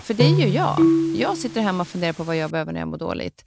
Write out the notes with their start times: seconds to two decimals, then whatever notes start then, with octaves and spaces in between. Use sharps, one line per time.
0.20 D3
0.78 E4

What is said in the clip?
För det är ju jag. Jag sitter hemma och funderar på vad jag behöver när jag mår dåligt.